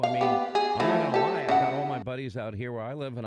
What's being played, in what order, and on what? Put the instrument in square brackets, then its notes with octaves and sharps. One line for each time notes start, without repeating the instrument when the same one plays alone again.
[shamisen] F5
B3 G4
G#4
E3 F3 A3
G4 A4
C#3 E4 F#5